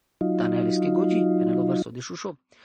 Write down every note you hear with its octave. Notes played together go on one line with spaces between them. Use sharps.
F#3 D#4 F4